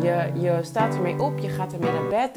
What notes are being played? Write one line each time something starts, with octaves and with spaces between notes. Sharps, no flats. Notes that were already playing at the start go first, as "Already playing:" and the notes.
Already playing: C#3 E3 A#3 D4
D3 G3 B3
B2 G3 B3 F#4